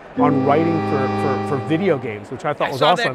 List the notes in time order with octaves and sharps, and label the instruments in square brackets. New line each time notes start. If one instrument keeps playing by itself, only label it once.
[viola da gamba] G#2 G4 [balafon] C4 B4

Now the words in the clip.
on writing for, for, for video games, which I thought I was saw awesome.